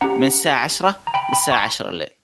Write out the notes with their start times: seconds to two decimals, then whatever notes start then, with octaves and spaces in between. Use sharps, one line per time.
0.01 C#4 G4 F#5 A#5
1.07 A#5
1.14 G5 B5
1.33 G5 B5
1.51 A#5 C#6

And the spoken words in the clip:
من الساعة 10 للساعة 10 الليل.